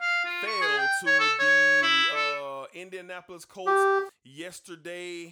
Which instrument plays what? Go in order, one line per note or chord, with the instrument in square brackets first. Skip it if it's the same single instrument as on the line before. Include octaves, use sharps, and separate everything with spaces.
[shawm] F5
F4
C#6
G#4
G5
C#5
A4
C#5
E4
A4
[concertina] G4